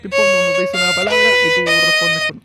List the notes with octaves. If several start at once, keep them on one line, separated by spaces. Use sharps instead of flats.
C#5
F5
B4
D#5